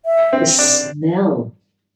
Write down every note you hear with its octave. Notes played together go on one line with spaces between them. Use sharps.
E5
C4
D4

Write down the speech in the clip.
the smell